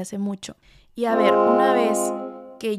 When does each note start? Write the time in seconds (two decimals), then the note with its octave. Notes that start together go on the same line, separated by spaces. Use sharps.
1.10 G#3 C4 F4